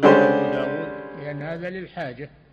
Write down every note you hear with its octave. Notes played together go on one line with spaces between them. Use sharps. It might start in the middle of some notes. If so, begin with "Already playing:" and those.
D3 G3 G#3 C#4 G4 C5